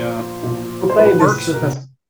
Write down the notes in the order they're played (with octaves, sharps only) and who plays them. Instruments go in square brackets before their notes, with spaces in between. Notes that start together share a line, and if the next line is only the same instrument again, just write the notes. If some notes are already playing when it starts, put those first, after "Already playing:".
Already playing: [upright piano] A#2 F3 C5
A#2 F3
C5
A2 F3 B4
B2 A#4